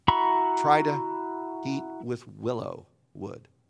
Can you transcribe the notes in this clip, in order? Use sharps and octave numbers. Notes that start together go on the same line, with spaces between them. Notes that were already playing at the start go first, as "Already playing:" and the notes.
E4 F#4 A#5 B5 C#6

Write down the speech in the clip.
try to heat with willow wood.